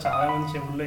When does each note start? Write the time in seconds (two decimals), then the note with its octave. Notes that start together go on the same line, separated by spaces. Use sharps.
0.05 F5
0.13 D#6
0.21 F#5
0.29 B5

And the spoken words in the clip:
చాలామంది చెవుల్లో